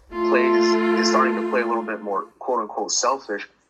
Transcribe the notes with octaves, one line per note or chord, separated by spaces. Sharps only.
A3 F4